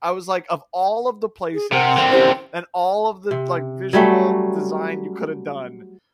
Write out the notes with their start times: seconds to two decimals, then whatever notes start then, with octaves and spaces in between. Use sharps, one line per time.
1.54 G#4
1.72 C3 C4 A#4 F#5
1.98 D3 C4 F5 G5
2.11 C#4 E4 G4 C5
3.31 C3
3.93 F#3 G3 A3 C#4